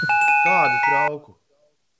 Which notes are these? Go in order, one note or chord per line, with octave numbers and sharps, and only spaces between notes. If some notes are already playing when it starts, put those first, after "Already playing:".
Already playing: F#6
G#5 E7
E7
G#5 D#7
G#5 C#7
F#6
A#5 B6